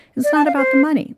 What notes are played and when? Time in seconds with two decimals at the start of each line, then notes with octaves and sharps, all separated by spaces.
0.24 D5
0.35 A5
0.46 F5
0.57 C5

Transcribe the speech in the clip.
it's not about the money.